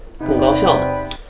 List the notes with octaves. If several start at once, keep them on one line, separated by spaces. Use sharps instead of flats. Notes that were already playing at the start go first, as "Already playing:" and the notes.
E2 C3 B3 D#4 B4 G5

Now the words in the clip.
更高效的。